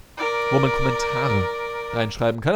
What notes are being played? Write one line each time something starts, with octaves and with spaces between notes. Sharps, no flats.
A#4 D5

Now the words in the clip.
wo man Kommentare reinschreiben kann.